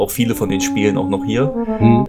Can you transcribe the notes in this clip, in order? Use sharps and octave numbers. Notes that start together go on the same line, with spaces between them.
C4
D4
C#4
C4
A#3
A3
G#3